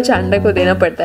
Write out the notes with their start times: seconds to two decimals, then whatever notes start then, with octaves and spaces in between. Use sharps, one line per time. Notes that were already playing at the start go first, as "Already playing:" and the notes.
Already playing: B3
0.15 F#2
0.36 F#2
0.57 F#2 C#4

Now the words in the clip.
चैंडलर को देना पड़ता